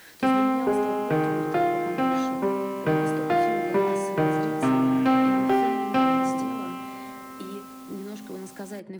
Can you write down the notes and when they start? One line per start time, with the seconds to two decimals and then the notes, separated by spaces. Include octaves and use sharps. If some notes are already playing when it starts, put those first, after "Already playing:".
0.23 C4
0.67 G#3
1.10 D#3
1.54 F4
1.98 C4
2.42 G3
2.86 D#3
3.30 F4
3.74 G3
4.17 D#3
4.63 C3
5.06 C4
5.49 G4
5.94 C4